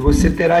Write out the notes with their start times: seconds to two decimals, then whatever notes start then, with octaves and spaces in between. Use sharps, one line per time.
0.07 D4
0.13 C4
0.19 F#3
0.25 E4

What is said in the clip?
você terá